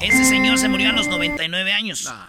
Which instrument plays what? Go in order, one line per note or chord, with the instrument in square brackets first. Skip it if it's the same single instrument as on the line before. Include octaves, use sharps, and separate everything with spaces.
[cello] C4 [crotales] C7
[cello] D4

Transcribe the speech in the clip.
ese señor se murió a los 99 años.